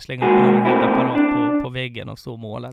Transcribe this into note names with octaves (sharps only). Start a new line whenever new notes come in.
D#3 G#3 A#3 F#4 G#4
A#2 A3 A#3 C4 D#4 E4
D4